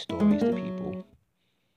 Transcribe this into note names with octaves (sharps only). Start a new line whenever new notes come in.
E4
G#3
D4
A#3
F#3